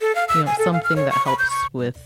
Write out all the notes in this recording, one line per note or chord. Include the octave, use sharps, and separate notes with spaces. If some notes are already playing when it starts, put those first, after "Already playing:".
A4
F5
E6
G#5
A4
F5
F6
C#5
C#6
B5
G6
C#6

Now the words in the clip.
you know, something that helps with.